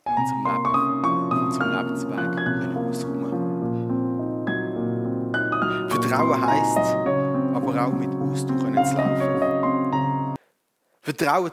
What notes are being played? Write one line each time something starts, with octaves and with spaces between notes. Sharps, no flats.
G#5
C3 A#5
A#3 C6
C#6
C#4 D#6
F3 C#6
C3 D#6
A#3 F6
C#4
F3 F#6
G#6
C3 F#6
A#3
C#4
F3
A#2
C4
D#4
F#3 G#6
A#2
C4
D#4 F#6
D#6
F#3 F6
A#2 C#6
C4 C6
G#5
D#4 A#5
F#3 D#5
C#3 C#5
C4
C#3
F#3
C#3
C4
C#3 F5
D#5
F#3
C#5
C#3
D#5
C4 C6
C#3 A#5